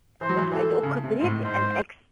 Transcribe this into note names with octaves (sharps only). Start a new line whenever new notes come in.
E3 C5
F#3
E3
E3 A4
C#3
C3
G#2
A2
G#2 C5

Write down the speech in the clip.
ons het opgebreek en ek